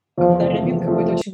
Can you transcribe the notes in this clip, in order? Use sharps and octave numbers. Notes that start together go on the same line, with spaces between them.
E2 F3
C3 F3 A3 C4
E2
C3 F3 A3 C4